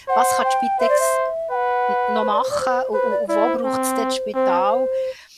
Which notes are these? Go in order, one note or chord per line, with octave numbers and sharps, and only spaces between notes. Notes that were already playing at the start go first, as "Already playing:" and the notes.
C5 F#5
G5
C5 E5
D5
E5
B4 F#5 G5
C5
D5
C5
D5
C5
B4 C5
D5
E4 D5
C5
C4
C4 C5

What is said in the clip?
Was kann die Spitex noch machen und, und, und wo braucht es das Spital?